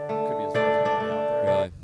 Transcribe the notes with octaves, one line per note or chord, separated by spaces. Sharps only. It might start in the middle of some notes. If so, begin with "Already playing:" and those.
Already playing: D3 D4 D5
A3
A3 D4 D5
D4 D5
A3
C3 D4 D5